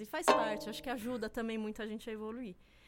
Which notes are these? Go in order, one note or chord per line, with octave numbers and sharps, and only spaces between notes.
D#3 D4 C5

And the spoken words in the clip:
E faz parte, acho que ajuda também muito a gente a evoluir.